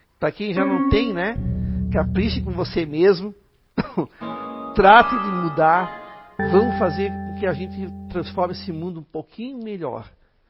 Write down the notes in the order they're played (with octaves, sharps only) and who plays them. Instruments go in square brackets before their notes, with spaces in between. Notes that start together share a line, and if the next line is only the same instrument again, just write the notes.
[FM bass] C4 [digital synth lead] C#4
[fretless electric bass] D#1 B1
[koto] E3 G#3 C#4 [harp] A#3 [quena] D#6
[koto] G3 A3 [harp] E5 G#5 [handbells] D6 F6
[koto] F4 G#4 D#5
[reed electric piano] F2 G3 A4 G5 A6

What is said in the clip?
Para quem já não tem, né? Caprichem com você mesmo. Trate de mudar. Vão fazer com que a gente transforme esse mundo um pouquinho melhor.